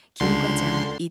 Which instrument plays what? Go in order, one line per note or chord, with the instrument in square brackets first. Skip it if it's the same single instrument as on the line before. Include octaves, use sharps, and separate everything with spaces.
[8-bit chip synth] C#2 D3 C6